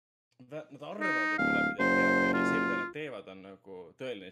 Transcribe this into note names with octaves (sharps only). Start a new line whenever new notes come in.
D#4
D1 F5
F#1 C5
F4